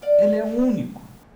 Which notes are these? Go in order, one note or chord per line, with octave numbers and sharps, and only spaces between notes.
D5 F5 F#5